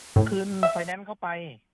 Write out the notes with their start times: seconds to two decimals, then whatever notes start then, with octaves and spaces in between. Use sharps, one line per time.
0.16 A2
0.63 E5